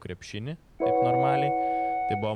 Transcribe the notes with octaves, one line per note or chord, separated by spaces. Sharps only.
E4 B4 C#5 F#5